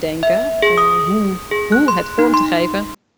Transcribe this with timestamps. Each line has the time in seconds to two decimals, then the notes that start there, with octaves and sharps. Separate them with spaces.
0.23 E5
0.62 G#4
0.78 D#6
1.51 G#4
1.72 F#6
1.88 C6
2.19 D#4
2.34 C6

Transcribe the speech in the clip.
denken. Uh, hoe, hoe het vorm te geven.